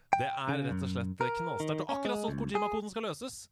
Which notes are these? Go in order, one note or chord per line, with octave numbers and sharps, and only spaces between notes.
G5
C#3
F#2
A#4
D#3
C#4
G#3
C#2
G#4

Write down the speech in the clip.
Det er rett og slett knallsterkt. Og akkurat sånn Kojima-koden skal løses.